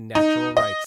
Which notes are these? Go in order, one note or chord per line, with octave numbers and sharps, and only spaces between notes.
D#4
D#5